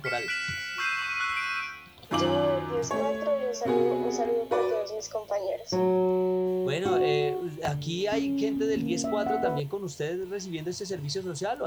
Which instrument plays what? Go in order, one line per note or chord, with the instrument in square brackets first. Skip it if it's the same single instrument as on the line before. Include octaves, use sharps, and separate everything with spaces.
[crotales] F6 B6 C#7 E7
F#6 B6 D7 E7 F#7
C#6 E6 G6 C7 D#7
C#6
E6 F#6
D7
[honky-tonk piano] F#2 D#3 F4 D6 F#7
A3 C#5
C3 B3 F#4 G#4
F#4 B4 D5
[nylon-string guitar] F#3
F#4
[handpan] D3
C#4
B3
A#3
E5
F#5
B4